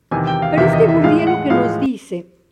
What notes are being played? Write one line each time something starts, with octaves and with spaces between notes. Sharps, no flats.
E2 C3 D#3 G#5
G5
F5
E2 C3 D#3 E5
D#5
E5
A2 F3 G#3 F5
F#5
A2 F3 G#3 F5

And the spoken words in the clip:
Pero este Bourdieu lo que nos dice